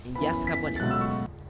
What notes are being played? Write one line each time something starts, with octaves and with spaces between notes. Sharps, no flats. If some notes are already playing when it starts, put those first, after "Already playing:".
F#2 E3 B3 B5
B6
A6
C#2 B2 F#3 A3 F#6
E6
C#6